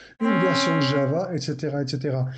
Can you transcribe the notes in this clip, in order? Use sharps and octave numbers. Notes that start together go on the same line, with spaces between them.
C4 C#4